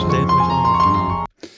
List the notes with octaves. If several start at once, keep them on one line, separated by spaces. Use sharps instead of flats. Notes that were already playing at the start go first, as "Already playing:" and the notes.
Already playing: F2 C#3 F3 C4 C6
C#6
C6
G#5
A#5
C6
C#6
C6
C6
C#6